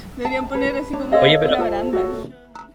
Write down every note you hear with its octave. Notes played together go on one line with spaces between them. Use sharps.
A5
B4
D4 C#5
A4 C#5 D#5 F5
F4 A4 C5 A5
F#4 A4 C#5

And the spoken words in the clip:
Deberían poner así como Oye, pero- una baranda, algo.